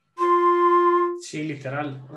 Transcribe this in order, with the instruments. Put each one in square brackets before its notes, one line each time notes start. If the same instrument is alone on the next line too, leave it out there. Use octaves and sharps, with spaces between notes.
[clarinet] F4 [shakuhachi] C6